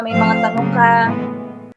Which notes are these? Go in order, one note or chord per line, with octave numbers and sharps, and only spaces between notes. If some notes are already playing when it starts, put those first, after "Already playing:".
G#2 F3 A3 C4 F5
C#3 F#3 A#3
A2 E3 G#3 B3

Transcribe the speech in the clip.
may mga tanong ka,